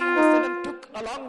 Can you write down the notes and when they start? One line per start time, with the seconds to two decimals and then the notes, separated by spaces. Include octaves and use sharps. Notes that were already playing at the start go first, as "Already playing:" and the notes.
Already playing: F4
0.16 D#4